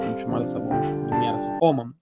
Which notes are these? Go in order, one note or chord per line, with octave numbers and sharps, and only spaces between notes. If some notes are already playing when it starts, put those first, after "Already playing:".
Already playing: G3 C4 A4 F5
C3 F3 D4
D3 G3 F4 A4 G5
G3 D4 F4 A4 A5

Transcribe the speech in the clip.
vamos chamar dessa, vamos nomear dessa forma,